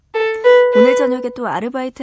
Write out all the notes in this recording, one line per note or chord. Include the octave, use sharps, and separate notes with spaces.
A4
B4
B4